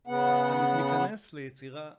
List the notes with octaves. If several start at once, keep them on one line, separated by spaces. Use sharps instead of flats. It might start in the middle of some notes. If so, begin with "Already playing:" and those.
C#3 B3 F#5